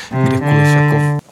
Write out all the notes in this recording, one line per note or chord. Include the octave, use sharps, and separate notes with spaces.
C3
D3